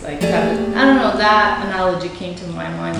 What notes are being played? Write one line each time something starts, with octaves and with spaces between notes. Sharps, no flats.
A3 A#3 G4 G#4 D5 G#5